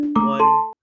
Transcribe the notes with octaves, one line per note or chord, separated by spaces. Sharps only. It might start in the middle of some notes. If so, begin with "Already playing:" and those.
Already playing: D4
A3 A#5 D6
A4 A5 C6